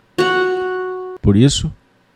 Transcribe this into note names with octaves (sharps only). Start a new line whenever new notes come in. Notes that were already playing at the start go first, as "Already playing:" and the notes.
F#4 F#5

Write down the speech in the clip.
Por isso,